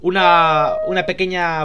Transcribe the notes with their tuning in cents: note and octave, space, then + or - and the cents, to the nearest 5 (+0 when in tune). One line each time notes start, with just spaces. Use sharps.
D#5 +10